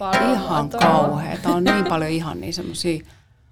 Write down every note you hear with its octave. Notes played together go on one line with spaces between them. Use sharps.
C4 E4 A4 A#4
C#3 F#3 G#3 A3 G5 G#5
C4 D#4 A#4 C5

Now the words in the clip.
ihan kauheeta. On niin paljon ihan niin semmosia...